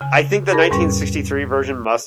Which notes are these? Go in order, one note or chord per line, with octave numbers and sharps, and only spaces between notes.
C#3 G#5
G#4 A#4 A5 B5 D6
E2 G#2 G3 C#4 B4 C#6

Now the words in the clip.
I think the 1963 version must